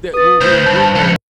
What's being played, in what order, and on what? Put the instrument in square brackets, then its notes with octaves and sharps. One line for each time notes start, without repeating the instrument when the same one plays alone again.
[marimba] B4 A6 [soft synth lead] D#6
[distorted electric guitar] D2 [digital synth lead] C5 [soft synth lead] G6
[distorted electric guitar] G2 [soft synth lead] A5
[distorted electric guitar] C#2 [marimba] F3 [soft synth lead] C#7